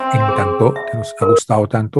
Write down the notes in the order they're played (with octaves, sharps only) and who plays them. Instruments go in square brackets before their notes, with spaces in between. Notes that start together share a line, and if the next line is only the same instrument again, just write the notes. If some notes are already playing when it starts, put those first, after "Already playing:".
Already playing: [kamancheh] C4 [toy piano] E5
[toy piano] G#4
E5
A#4